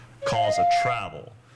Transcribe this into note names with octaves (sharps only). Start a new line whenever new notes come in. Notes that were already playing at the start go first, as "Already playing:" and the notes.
C#5
F5
D#5
F5